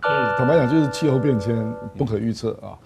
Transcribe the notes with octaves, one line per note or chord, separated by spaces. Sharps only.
B4 D5 A5 D6 F6 F#6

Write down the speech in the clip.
嗯嗯，坦白讲就是气候变迁不可预测啊。